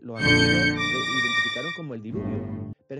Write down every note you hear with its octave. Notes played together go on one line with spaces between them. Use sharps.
A#1 F2 D3 G6 C#7
D6 A#6
G1 A2